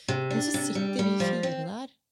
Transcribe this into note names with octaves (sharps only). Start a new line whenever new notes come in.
C3
D4
C3
G3
G3
F3
C4